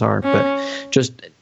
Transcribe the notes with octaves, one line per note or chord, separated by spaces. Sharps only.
C#4